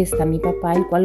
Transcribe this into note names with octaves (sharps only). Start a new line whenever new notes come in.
A#4
G4
F4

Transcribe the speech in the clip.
está mi papá? El cual